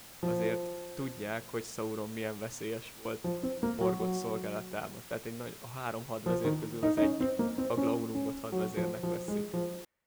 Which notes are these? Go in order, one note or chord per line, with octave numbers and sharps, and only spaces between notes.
F3
F3
C4
A#3
F#3
F#3
F3
D#3
D#4
D#4
C#4
C4
A#3
C4
C#4
C#4
F#3
F3
F3
G#3
F3